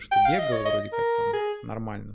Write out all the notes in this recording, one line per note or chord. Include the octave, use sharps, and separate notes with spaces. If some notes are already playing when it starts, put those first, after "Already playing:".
G5
F5
D#5
C#5
D#5
A#4
G#4